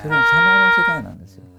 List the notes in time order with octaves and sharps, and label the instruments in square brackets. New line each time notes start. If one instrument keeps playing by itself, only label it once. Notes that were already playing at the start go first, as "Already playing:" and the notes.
[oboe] A#4